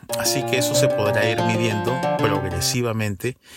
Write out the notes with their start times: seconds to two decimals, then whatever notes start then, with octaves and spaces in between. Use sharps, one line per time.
0.09 A#2
0.25 F4
0.41 A#2
0.57 D4
0.74 C3
0.90 C3
1.06 A#2
1.22 F4
1.38 F3
1.54 F3
1.71 F3
1.87 F3
2.03 D3
2.19 D3
2.35 C3
2.51 C3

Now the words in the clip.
así que eso se podrá ir midiendo progresivamente